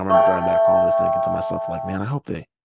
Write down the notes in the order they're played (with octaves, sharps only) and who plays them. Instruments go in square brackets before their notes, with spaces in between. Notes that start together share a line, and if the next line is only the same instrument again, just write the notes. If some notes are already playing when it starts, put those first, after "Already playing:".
[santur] A3 G5